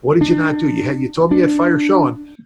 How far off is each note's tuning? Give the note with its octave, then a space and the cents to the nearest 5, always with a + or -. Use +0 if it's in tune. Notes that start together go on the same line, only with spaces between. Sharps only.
D4 +35
D4 +10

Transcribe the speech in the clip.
What did you not do? You had you told me you had fire showing.